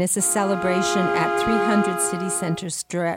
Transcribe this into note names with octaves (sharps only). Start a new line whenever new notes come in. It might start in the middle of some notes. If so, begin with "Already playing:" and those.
F4 G#4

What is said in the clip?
it's a celebration at 300 City Center